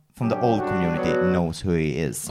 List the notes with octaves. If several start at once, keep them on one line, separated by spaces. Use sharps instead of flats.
F#2 D3 F#3 C#4 G4
G3 D4 F#4
D3 F#3 B3 F#4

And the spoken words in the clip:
from the old community knows who he is.